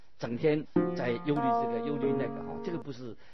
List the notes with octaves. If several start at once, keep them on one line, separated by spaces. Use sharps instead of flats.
F3 F#4
A#3
C#3 G#4